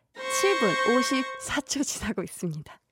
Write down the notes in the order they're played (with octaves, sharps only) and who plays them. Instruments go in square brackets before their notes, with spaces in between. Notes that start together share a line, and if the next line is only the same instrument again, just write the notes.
[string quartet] C5 C#6 A#6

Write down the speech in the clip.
7분 54초 지나고 있습니다.